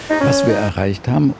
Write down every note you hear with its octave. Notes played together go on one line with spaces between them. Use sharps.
D#4
C#4
D#4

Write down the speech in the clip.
was wir erreicht haben.